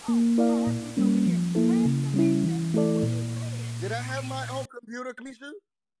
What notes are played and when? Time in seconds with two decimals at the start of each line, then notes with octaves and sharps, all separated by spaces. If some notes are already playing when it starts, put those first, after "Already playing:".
0.08 A#3
0.38 E4 A#4 D5 F5
0.67 A#2
0.97 G3 A#3 C#4
1.26 F3
1.55 A#3 E4 A4
1.85 C#3
2.14 G3 C#4 E4
2.44 E3
2.74 A3 E4 A4 D5
3.03 A#2